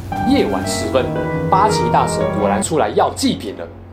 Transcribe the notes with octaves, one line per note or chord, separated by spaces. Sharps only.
G2 G5
G2
C#4
A#3 E5
E4
D#3
E2 B4
C#3
E2 G#4
E2 A#4
B2
G#3
G3 C#5
G3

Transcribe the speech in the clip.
夜晚时分，八岐大蛇果然出来要祭品了。